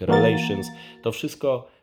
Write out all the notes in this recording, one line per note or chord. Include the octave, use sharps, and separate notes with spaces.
E3 A#3 F#4 A#4 A6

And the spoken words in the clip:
relations. To wszystko